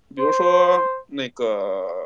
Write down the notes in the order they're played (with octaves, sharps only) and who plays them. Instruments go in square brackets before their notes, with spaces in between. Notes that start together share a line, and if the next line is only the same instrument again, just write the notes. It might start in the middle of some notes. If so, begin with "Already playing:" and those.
[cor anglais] C5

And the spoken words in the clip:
比如说那个